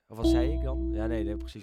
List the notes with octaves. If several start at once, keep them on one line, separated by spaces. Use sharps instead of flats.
B1 E4